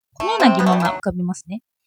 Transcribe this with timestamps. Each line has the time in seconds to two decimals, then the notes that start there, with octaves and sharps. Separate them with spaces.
0.20 A3
0.40 C3 C4
0.59 B2 B3
0.66 A3
0.72 G3
0.80 E3
0.85 F#3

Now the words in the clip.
このような疑問が浮かびますね。